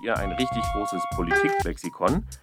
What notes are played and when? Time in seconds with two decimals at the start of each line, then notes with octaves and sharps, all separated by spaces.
0.21 F5 C#6
1.31 G4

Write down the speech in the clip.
ihr ein richtig großes Politiklexikon